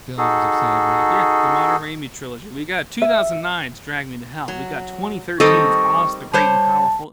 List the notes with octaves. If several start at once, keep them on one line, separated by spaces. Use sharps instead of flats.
D#4 F#4 G#4 A4
E5
F#3
D#3 G3 C4 A4 D#5 C#6
G3 C5 C#5 A5